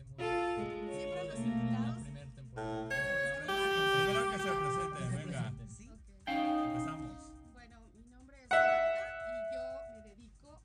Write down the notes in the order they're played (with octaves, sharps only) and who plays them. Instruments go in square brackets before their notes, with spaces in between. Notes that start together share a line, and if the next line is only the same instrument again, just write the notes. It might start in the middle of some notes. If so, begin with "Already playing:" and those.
[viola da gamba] F4 A4
G#3
C#5
A3 A#3
[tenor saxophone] A2
C#5
G4
G4
[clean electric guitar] C#4 F5 G5 [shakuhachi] D#4
[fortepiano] E5 F#5